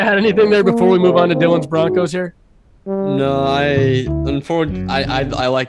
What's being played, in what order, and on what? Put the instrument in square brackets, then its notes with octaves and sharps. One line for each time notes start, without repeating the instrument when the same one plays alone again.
[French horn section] E2 G2
A#3
C3 A3
C#3 E3 A#3 C4 D#4
G#2 F#4
[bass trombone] G3
E2
[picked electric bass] A#2 D3
[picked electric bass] D2 [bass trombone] E4
[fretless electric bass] G1 F#2 B2 F#3
G1 B2 D3 C#4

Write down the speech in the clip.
add anything there before we move on to Dylan's Broncos here? No, I unfortunately I, I I like